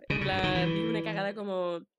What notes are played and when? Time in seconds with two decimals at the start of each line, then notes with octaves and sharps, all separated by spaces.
0.10 C#3
0.21 C#3
0.32 G2
0.44 D#3
0.55 E3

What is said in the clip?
En plan, dijo una cagada como,